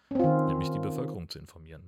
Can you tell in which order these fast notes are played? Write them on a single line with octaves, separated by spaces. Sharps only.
C#4 C4 F4 D#3